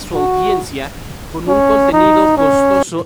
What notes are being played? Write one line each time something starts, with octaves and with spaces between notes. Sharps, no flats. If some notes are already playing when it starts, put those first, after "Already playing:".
F#4
C#4
D#4
C#4